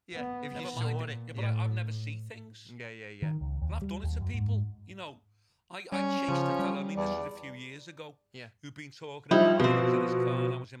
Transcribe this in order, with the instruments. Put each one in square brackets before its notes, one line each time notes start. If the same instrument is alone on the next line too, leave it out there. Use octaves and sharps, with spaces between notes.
[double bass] B3
A#2
A2
[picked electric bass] D#3
C#2
D#2
G3
D#2
F#2
G#2
[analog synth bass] G3 [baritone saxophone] C#4
[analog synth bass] C#3 [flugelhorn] F3
[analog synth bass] G3
[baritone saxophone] E2 [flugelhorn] D5
[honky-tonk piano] F3 G3 [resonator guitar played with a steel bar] D#4 E4
[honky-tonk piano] B2 [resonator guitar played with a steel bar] F3 C4